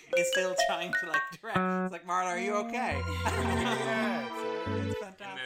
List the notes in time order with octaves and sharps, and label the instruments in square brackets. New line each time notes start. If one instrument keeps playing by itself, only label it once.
[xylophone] C5 D7
C#5 G#6 F#7
E5 F5 A#6 G7
F#6 A#6
C#6 G6 A#6
[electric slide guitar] F#3
[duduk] A#3
[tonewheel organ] F2 B4 C6 [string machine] F6
[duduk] C3 [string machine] A#3 G5
[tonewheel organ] B5 D6
[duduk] E4 [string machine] A4 B4
[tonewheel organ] G2 A3 C#4